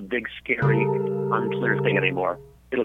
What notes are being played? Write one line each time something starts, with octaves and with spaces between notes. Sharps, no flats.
C#3 G3 A4 A#4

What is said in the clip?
big, scary, unclear thing anymore. It'll